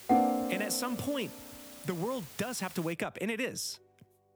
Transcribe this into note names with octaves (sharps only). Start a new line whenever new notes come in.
A#3 C4 D4 B4 F#5